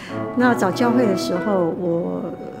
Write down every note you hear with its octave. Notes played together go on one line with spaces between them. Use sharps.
A2 C#4
B2 C#4
B2 E4
E4
B4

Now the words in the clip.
那找教会的时候，我